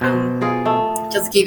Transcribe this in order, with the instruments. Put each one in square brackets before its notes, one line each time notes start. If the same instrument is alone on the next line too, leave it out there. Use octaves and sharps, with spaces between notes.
[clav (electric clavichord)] B2 C5
[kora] F4 G#4 A#4
A3